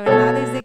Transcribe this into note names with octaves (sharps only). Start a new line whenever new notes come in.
B2 A4 C#5